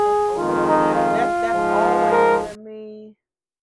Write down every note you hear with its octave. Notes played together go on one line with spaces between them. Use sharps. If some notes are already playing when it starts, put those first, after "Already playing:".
Already playing: G#4
F2 D#3 G#3 F4
D#4
F4
G#2 F3 G#3
A#4